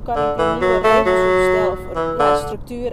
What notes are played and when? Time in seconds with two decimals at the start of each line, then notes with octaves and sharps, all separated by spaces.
0.16 D3
0.38 E3
0.61 F#3
0.84 A3
1.06 F#3
1.95 E3
2.19 D3